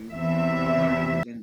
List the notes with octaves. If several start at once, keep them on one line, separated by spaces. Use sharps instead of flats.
E2 C3 E3 E5